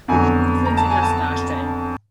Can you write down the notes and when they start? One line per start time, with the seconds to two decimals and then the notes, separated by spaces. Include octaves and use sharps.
0.08 F2 D3 F#3 B3 G#5
0.65 A#5
0.77 A5
0.90 G#5
1.03 A5